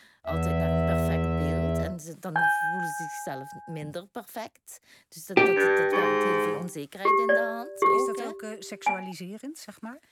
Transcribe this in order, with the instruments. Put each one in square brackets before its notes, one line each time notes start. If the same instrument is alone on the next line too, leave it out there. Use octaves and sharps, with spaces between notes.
[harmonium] E2 E5
[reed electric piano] G#5 G6
[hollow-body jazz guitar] G4
[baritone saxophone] G2
G#2
[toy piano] G4
D5
G4
G#5